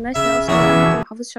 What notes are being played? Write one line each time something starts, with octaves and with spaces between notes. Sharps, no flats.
C#3 E5
E2 E3 G#4 C#5 E5
C#3
E2 E3
B2